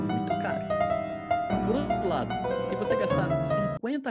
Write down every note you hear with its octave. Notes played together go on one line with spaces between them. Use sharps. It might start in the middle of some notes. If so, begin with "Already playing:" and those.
Already playing: G#2 E3 G3
F#5
F5
E5
D#5
F5
E5
E5
F5
B1 A#2 G3 F#5
F5
F#5
B4
C5
C5
B4
C5
D#2 C#3 E3 C#5
E5
D#5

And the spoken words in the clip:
muito caro. Por outro lado, se você gastar 50